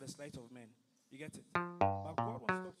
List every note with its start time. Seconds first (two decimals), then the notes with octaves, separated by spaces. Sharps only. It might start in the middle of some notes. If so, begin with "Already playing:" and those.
1.55 F3
1.81 G2
2.18 A#2
2.49 F#3